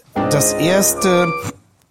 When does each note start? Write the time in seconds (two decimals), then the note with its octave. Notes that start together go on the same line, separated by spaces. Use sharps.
0.16 C#2 G#2 C4 D4 D#5
0.98 D6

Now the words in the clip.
das erste